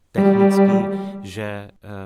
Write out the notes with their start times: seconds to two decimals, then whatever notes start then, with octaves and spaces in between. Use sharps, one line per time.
0.18 G3